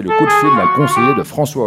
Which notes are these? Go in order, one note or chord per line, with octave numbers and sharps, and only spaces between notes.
A4
G#4
F#4
F4
F#4
F4
F#4
G4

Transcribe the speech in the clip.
le coup de fil d'un conseiller de François